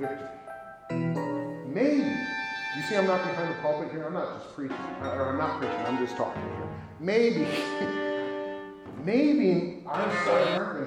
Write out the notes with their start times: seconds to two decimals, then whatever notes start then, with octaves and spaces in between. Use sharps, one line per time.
0.03 E5 G5
0.47 E5 G5
0.89 B2 E3 E4 B4 F6 B6
1.15 D4 G#4 B4 C#5 A#5
2.02 G5 A5
4.70 F#3 C4 C#4 D#4 F4 F#4
5.00 F#2 A#6
5.42 G5 B5
5.62 D#4 G#4 A4 B4 F5
5.85 F#5 G#5 A#5
6.35 F#2 A2 D#3 G#3
7.34 G3 D4
9.94 A2
10.10 F3
10.26 G2
10.38 D#3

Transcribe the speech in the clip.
of victory. Maybe, do you see I'm not behind the pulpit here? I'm not just preaching, or I'm not preaching, I'm just talking here. Maybe, maybe our scars aren't